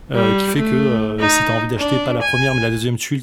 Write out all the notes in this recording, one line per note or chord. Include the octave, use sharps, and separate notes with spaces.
G3
A3
D#4
D4
G#5